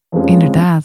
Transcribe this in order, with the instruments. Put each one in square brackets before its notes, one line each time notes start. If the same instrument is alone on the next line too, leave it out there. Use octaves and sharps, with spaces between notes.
[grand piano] F2 F3 G#3 C#4